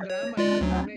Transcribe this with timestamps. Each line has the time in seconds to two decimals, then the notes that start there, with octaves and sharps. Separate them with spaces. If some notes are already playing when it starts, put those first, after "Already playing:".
0.10 C#5
0.37 G#3 F4 D5
0.61 D2 F#3